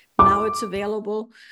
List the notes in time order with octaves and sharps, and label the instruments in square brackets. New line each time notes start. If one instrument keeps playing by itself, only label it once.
[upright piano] D6